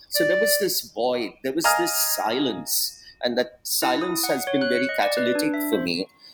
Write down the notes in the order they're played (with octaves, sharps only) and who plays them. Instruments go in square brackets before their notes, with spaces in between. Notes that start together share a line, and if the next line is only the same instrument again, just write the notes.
[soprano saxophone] D5
[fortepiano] D#5 F5 G#5 A#5 D#6 F6
[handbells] E4
D#6
F#5
C#5
F#6
C#7
D#5
D5
B4
D4
E5
C5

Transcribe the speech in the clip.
So there was this void, there was this silence and that silence has been very catalytic for me.